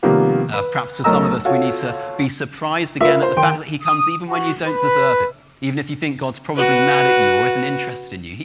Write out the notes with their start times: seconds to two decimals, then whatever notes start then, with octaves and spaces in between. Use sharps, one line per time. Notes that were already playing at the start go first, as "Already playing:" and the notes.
0.03 C3 D#3 F3 G3 A#3 B3
0.53 B4
1.04 B1 A3 A#4 D#5 A#5 E6
1.45 F4 F#4 A4 C#5
3.01 F4 A#4 B4 E5
3.22 C5
3.37 D#3 G5 C6
3.82 D#6
4.29 F#4
4.67 B4
6.56 F#4 B4